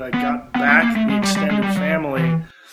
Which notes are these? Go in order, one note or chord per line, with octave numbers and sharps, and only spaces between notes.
B3
B3
A#3
A#3
A3
G#3
G3
G3
G#3
G3
F#3
E3